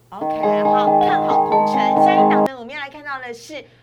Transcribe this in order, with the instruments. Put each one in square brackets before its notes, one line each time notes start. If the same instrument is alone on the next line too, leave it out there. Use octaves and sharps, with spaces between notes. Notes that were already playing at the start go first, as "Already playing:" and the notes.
[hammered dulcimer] D#3
[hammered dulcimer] G#3 [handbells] G#5
[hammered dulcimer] D#3 [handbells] G#5
[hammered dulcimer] D#3 [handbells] G5
[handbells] F#5
[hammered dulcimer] G#3 [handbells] G5
[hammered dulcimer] D#3 [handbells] G#5
[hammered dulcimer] G#3 [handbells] A5
[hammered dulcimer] C4 [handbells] G#5
[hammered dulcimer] D#3 [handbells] F#5
[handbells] F#5
[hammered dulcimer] G#3 [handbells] G5